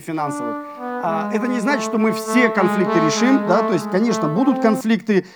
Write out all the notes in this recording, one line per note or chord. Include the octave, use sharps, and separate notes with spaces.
D4
B3
G#3
G#3
A3
A3
A3
G#3
A3
G#3
A3
G#3
A3
C4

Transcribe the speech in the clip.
финансовых. А, это не значит, что мы все конфликты решим, да, то есть, конечно, будут конфликты,